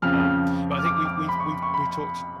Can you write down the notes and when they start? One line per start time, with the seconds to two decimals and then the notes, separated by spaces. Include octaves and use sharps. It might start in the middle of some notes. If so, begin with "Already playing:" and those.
0.02 F2 C#3 F3 F6
0.72 D6
0.78 F6
0.86 D6
1.05 D6
1.29 B5
1.40 C#6
1.62 C#6
1.74 B5